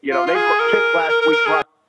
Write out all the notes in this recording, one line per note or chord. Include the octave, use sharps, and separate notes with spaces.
F4
F4
G#4
A#4
A#4
A#4
A#4
G#4